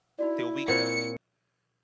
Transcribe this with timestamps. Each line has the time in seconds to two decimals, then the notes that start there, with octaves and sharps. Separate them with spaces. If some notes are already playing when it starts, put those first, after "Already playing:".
0.19 D#4 E4 F#4 D5
0.68 A#2 C4 C#5 F#5 C#7